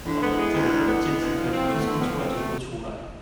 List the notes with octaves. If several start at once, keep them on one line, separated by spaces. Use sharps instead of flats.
D3 E3
B3
G#3
D2
D3
B3
G#3
D2
F3
C4
A3
B3
D3
F3 B3
C4
A3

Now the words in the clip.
呃，这个介之推他就是不出来，就是不出来。